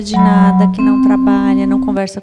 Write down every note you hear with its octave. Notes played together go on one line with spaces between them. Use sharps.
F#3 B5
C4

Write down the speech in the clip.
de nada, que não trabalha, não conversa